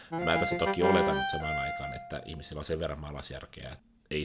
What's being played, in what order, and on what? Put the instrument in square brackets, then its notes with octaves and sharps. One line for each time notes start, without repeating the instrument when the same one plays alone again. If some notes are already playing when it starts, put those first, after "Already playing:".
[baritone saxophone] E3
[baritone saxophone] F3 [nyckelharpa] F5
[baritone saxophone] E3
F3
G3
[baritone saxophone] G3 [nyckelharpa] F5
[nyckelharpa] G5
F5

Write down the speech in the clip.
Mä tässä toki oletan nyt samaan aikaan, että ihmisillä on sen verran maalaisjärkeä, että ei